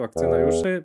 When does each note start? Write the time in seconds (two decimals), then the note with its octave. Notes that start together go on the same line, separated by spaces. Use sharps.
0.16 E2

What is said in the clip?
akcjonariuszy.